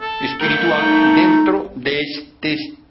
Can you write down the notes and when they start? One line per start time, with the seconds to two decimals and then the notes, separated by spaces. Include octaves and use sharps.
0.01 A4
0.41 A3 A#4 G5
0.81 D#4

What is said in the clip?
espiritual dentro de este